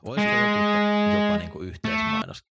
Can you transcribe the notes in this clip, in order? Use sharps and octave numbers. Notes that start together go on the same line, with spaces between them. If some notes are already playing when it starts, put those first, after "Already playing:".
G#3
A3